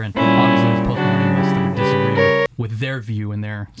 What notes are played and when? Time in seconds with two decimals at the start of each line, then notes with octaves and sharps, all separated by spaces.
0.16 A#2 G3 C#4 E4
0.95 C#3 F#3 D4 F#4
1.35 E4 G4
1.75 C#3 G3 G4 B4
2.15 A#4 C#5